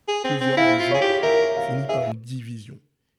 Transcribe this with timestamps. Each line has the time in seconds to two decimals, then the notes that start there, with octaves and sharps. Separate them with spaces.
0.08 G#4
0.24 C4
0.41 C4
0.57 E4 F5
0.79 F4
0.91 G#4 C#5
1.02 G4
1.23 A#4 E5
1.57 F5
1.89 G#4 E5